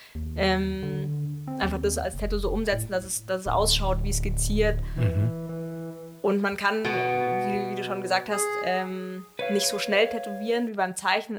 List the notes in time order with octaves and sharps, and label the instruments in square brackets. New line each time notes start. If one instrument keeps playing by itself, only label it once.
[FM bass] D#2
D3
C4
D#2
F1
A2
[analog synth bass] D1
E3
E3
[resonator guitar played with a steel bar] B2 B3
[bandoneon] G#4
[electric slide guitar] B4 C#5 F5